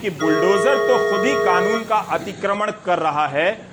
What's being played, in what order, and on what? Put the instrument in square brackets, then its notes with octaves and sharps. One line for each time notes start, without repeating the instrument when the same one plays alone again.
[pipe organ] G#4 A#4 E5 C#6 A#6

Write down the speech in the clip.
कि बुलडोजर तो खुद ही कानून का अतिक्रमण कर रहा है।